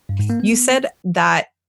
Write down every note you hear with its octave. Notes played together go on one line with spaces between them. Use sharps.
G2
G#2
A#3
B3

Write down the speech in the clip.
you said that